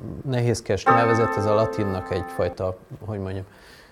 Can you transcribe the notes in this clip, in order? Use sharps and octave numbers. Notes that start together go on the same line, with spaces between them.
C4 A4 D#6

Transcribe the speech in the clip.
nehézkes nyelvezet, ez a latinnak egyfajta, hogy mondjam,